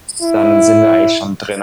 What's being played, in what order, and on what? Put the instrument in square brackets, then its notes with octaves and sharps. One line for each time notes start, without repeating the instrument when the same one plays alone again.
[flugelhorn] E4